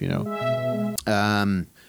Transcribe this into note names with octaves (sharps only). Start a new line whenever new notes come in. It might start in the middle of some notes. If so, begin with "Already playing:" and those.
G#3
G#3 E5
B2
B2
G#3
E5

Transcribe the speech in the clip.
You know. Um,